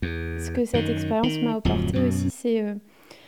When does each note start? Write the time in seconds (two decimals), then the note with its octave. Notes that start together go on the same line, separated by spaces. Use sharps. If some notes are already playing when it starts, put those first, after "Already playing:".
0.02 E2
0.74 F#2 D#3
1.23 D#3
1.65 D1 F2 F3 F#3
1.93 F#2 B2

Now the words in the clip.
Ce que cette expérience m'a apporté aussi, c'est euh,